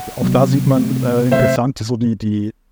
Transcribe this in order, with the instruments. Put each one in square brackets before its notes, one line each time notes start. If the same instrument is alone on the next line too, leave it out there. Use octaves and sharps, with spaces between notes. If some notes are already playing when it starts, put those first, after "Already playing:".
Already playing: [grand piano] F#5
[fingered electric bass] C3 F#3 B3
C3 F#3 A3 C4
[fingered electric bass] C3 F#3 A3 C4 [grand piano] C5 E5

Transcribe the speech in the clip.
Auch da sieht man äh, interessant so die, die